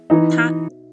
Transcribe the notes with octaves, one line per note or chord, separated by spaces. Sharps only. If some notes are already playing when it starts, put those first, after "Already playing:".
E3 D#4